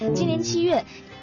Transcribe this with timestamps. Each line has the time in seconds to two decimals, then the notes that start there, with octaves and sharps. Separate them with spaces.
0.01 A3
0.08 D3
0.14 F#3
0.21 C3
0.28 A#2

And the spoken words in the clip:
今年七月。